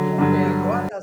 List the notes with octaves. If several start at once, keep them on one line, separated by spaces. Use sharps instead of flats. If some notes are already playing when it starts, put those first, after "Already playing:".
Already playing: D3 F#3
G2 D3 F#3